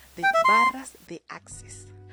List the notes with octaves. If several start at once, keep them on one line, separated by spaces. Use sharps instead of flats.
G5
E5
C6